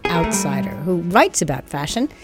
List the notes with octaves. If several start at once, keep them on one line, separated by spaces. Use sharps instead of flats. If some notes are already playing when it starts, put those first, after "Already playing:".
G#4
A#4
A3
G3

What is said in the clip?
outsider who writes about fashion.